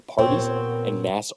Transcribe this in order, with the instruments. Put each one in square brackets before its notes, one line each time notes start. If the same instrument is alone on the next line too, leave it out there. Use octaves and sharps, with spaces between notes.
[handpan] A#2 G4 C#5 [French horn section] B3 A#4 [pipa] C4 [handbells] C5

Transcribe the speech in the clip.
parties and mass